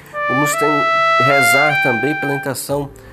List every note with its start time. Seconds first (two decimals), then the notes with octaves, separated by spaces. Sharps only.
0.15 D5
0.53 E5
1.31 F5
1.70 G5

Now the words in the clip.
Vamos ter, rezar também pela intenção